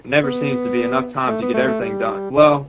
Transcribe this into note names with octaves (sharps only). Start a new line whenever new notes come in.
B3
A3
B3
A3
A3
G3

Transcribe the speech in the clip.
never seems to be enough time to get everything done? Well,